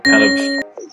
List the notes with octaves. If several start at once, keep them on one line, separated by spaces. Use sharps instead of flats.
C#4 A#6